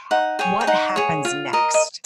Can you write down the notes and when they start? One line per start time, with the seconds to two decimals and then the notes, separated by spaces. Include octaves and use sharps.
0.11 D#4 F#5
0.39 G#4 C#5 G5
0.61 G5
0.67 D#4 F#5
0.96 G#4 C#5
1.25 F4
1.53 A#4 D#5
1.74 D#5